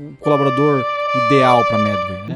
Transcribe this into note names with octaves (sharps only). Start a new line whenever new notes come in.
D5
D5